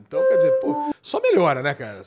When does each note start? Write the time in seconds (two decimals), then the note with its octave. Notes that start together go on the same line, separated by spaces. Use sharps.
0.14 C5
0.65 D4